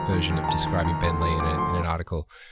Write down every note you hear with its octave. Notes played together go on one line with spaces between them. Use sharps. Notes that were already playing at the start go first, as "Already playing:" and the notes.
Already playing: D#2 F3 A#5
D#3
D#2
A#5
D#3 A5
D#3 A#5
D#3 A#5
D2 C6
F3 C6
D2 D6
F3 C6